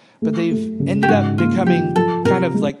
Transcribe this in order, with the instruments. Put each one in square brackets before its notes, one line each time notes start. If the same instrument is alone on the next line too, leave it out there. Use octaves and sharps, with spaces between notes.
[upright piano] A3
A3
C#3
[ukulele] G4
[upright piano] G#2 [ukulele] F#4
[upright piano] A#3 [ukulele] F4
[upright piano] F3 [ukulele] G4
[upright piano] F3 [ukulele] A4
[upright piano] C3 [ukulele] A#4
[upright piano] G#3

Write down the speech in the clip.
but they've ended up becoming kind of like